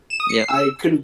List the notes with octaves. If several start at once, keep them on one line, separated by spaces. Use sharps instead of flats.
E7
D#6
C#7
C7
E6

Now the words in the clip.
Yeah. I couldn't